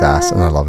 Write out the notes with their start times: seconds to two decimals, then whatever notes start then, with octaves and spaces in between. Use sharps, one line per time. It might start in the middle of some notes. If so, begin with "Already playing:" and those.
Already playing: F4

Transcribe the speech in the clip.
ass, and I love